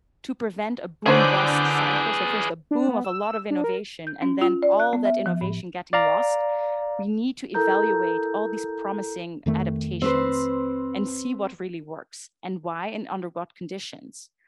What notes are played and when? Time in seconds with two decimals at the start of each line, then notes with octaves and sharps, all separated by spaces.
1.06 D3 C#4 D#4 G#4 B4 C5 D6 G6
2.71 D4
2.88 B3
3.05 E6
3.22 E6
3.51 D4
3.64 A#4
4.07 G6
4.22 C#4
4.42 F4
4.63 D5
4.80 F#6
4.93 B3
5.05 E5
5.26 F3
5.41 A2
5.93 D5 F5 A#5
7.54 E4 A4 A#4 A#5 G6
9.46 F2 D#3 A3
10.02 C4 B4 C5